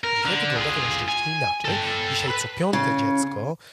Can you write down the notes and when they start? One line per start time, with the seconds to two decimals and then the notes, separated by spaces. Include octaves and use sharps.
0.04 A#4
0.26 D3
0.56 F4 G#4
1.08 G#5
1.65 A4 G5
2.28 B4 B5
2.73 C#3